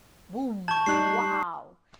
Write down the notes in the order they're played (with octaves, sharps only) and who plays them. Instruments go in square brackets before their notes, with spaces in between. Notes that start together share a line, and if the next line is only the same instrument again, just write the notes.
[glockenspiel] A5 C#6 [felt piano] G6
[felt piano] G3 D#4 F#6 [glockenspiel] C7